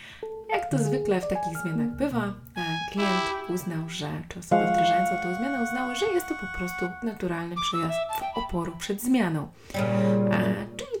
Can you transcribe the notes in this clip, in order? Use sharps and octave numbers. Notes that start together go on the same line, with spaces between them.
A4
F5
D3
G#4
D5
G#5
F6
A#3
C#2
B2
G#5
E4 G4
F3 G#3 F5 F#5 C#6
D6
E6
E5
A5
G5
B5
A#2 C#3 G3